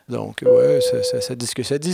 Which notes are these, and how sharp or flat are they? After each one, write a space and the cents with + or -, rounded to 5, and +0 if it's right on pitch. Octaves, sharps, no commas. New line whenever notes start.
B4 +25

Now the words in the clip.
Donc, ouais, ça, dit ce que ça dit.